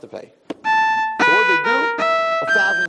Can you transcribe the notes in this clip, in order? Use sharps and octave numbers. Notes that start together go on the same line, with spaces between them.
A5
B4
A#4
E5
G6